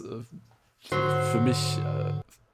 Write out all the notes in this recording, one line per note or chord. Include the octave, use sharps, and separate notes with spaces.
G#2 D3 F#3 C5